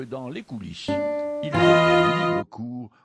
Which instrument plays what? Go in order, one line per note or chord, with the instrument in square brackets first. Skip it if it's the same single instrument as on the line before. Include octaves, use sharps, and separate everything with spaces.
[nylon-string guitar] D4
[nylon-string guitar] E3 [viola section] F4 D#5